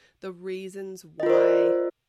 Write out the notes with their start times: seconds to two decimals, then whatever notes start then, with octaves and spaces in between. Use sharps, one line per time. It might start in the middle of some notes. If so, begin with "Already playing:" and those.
1.20 D#5
1.23 F4
1.26 A#4
1.30 C5
1.33 D5